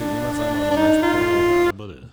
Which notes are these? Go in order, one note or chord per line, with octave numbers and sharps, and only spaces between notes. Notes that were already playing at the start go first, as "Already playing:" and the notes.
Already playing: D4
D4
D#4
F4